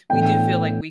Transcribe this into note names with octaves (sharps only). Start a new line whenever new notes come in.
A2 E3 B3 D4 G5